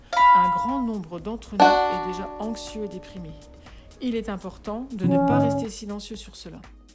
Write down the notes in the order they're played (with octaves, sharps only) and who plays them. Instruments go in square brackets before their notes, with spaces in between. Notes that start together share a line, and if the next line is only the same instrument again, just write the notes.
[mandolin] F5 B5
[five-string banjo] D4 F#4
[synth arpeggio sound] C3 E3 F3 [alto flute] C#4
[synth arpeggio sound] A2 D#3 D#5